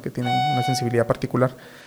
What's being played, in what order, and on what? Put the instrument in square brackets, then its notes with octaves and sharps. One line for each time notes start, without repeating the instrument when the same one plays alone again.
[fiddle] F#5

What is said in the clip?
que tienen una sensibilidad particular.